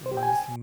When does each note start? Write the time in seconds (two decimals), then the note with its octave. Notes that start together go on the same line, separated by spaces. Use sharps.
0.06 C5
0.11 G4
0.17 G5
0.23 G#5